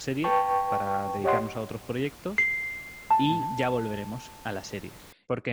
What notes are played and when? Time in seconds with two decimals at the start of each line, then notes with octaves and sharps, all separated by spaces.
0.24 B4 G5 A5 C#6
1.24 G4 C#5 D#5 F#5 C6
2.38 C7
3.11 A5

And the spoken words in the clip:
serie para dedicarnos a otros proyectos y ya volveremos a la serie. Porque